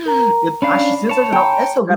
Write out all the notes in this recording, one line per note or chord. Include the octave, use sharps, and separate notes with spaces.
A#4 A#5
C#4 D4 F5 B5
C#5 A5
G5 A#5 B5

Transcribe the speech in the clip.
Eu acho sensacional. Essa O luta.